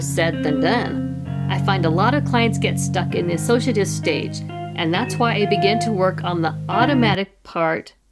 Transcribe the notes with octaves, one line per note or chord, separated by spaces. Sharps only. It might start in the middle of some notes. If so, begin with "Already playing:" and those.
Already playing: F2 C#3
C4
F#2 C#3
G#2 D#3
D#4
F4
G#2 D#3 F#4
F4
F4
F2 C#3 D#4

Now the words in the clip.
said than done. I find a lot of clients get stuck in the associative stage and that's why I began to work on the automatic part